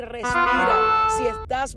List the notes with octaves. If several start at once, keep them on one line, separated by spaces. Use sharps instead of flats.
B3
F4
B3
F#3
A4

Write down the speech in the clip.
respira. Si estás